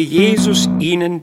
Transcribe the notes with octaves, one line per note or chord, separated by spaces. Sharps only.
G3
G#1 F#3 B3